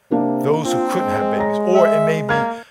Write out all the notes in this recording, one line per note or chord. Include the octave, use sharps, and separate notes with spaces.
C3 A#3 D4 A#4
C4 F4
G#3
C#5 A#5 A#6
E5
A#3 F6 G#6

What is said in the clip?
those who couldn't have babies, or it may be